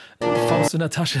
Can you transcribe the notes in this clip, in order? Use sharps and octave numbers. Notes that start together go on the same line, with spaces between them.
A#2 D4
C#4
D3 D4